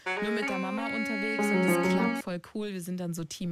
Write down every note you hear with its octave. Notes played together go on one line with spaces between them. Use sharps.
F#3
G#3
C#4
C4
C#4
G#3
F#3
F3
F#3
A#3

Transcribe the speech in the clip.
nur mit der Mama unterwegs und es klappt voll cool, wir sind dann so Team